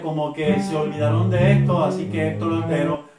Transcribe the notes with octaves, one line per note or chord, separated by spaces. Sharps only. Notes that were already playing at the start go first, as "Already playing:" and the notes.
G3
A2
C#2
F#3
G#2
E3